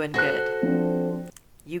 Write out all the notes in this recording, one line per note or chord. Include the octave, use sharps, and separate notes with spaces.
F#4 A4 C5 F#6 A#6
F3 C4 D4